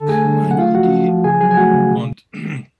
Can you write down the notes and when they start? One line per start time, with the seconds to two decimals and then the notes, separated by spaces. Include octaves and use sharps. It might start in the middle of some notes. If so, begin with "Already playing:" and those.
Already playing: D3 A4 A5
0.09 A3 G#4 G#5
0.25 D3
0.42 F#3
0.51 F#5
0.58 A3 F4 F5
0.75 F3 F#4 F#5
0.91 F3
1.08 F3
1.24 C#3 G#4 G#5
1.41 F#3 G#4 G#5
1.51 G#5
1.57 A3 F#4 F#5
1.74 C#3
1.90 B2